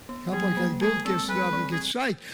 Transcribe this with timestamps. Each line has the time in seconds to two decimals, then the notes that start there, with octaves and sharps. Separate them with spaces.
0.09 B3
0.32 F#3 G#4
0.57 A#3
0.81 G#3 G#4
1.05 C4 A4
1.29 G3 B4
1.53 C4
1.72 G#4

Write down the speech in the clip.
Ich habe euch ein Bild gestern Abend gezeigt